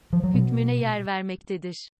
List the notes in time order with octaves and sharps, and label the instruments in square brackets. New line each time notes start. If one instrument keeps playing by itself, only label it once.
[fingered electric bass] F3
F#3
B2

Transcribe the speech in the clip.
Hükmüne yer vermektedir.